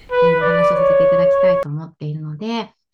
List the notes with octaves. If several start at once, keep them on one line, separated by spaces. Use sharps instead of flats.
B4
D5
C#5